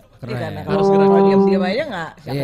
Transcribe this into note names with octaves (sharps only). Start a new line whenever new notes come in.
G3